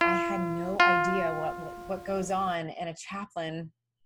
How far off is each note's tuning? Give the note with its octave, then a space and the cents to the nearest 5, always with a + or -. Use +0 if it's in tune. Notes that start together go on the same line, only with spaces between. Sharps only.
F4 -45
F4 +10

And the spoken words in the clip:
I had no idea what what, what goes on in a chaplain